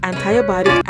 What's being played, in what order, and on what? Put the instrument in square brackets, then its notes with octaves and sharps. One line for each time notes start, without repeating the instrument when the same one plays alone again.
[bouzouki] C#4 B4
[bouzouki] C#4 D4 [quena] F4 [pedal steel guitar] D5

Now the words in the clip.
antibiotic